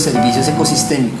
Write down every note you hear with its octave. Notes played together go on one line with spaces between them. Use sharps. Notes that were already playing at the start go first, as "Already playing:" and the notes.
A2 D5 F#5
E3
A2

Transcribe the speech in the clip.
servicios ecosistémicos.